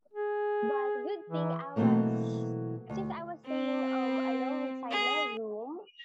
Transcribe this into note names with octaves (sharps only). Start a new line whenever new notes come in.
G#4
E3
B2 E3 F#3 A3 A#3 C4
D2
C4
G#4